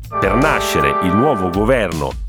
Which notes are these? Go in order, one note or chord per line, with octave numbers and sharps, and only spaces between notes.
G#3 A3 G4 D5 D6